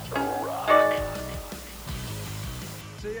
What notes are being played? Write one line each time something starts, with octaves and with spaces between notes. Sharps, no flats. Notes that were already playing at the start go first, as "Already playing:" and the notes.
C#4
G#3 D#4 F#4 D5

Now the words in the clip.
Rock. C'est